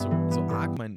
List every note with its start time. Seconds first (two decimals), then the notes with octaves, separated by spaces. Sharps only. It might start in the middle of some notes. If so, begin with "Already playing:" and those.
Already playing: G2 B3 E5
0.11 E3
0.31 B3
0.50 G2